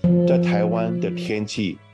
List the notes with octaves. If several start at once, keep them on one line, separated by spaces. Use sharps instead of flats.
F3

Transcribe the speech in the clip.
在台湾的天气